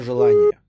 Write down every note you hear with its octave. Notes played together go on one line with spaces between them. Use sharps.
G#4